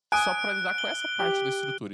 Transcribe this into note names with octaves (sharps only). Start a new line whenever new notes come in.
G#5 D#6 F#6 D7
G7
G4